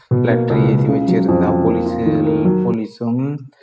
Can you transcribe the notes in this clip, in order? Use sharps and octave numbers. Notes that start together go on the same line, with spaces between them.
B2
A#3
C#2
C#2
C#3
F#3
F2
F2
A#3
F4
D#3
A#4
F#3